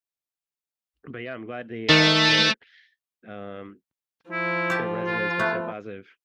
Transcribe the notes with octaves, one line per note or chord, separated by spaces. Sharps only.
D#3 A3
F3 E4
G4 A5
F4
A3 B3